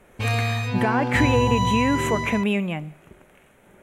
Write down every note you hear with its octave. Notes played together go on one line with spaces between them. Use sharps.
A2 A#3 D#6
B2 B3
C2 A2 B5
D#2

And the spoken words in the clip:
God created you for communion.